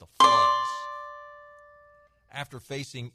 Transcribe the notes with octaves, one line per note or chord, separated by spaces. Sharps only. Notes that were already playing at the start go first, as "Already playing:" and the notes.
D5 C6